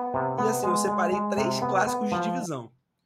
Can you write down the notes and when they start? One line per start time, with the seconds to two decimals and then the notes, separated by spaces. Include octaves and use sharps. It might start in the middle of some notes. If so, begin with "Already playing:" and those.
Already playing: B3
0.14 C3
0.38 B3
0.63 G#3
0.88 G#3
1.12 G#3
1.37 C3
1.62 B3
1.87 B3
2.12 F3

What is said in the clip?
E assim, eu separei três clássicos de divisão